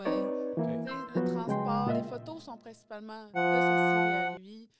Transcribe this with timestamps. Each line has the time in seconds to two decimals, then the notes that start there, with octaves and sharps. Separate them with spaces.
0.05 C4 D#4 B4 C#5 D5
0.57 E3 A#3 E4
0.87 C6 E6 G6
1.15 F3 F#3 B3 F#4
1.48 C#3 G#3 G5 C6
1.87 A#2 F4 D#5 E5
3.35 F3 F#5